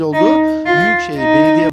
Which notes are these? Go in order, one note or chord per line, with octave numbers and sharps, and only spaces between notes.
D#4
F4
D#4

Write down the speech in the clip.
oldu. Büyükşehir Belediye